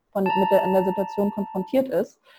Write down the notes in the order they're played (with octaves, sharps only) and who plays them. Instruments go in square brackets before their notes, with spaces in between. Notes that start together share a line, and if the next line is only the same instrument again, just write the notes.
[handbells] A5 A#5